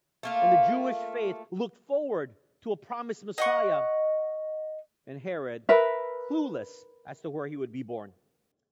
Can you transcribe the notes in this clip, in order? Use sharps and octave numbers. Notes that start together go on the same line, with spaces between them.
A3 A#3 F4
D#5 F#5 C#6
A#4 B4 E5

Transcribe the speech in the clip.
and the Jewish faith looked forward to a promised Messiah. And Herod, clueless as to where he would be born.